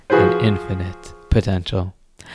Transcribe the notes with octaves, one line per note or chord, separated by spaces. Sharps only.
F3 F#4 G#4 B4 C5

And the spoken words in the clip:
and infinite potential.